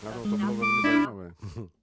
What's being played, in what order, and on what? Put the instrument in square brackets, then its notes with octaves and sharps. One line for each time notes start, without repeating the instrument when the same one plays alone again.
[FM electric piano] G#3
[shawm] D6
[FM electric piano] D4 [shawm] E4